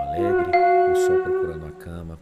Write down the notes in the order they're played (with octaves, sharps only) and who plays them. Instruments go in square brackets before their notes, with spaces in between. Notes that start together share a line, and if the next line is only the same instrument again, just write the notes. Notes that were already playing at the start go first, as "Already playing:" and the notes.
Already playing: [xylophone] F5
[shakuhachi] F4
F#4
F4
[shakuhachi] F#4 [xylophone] F5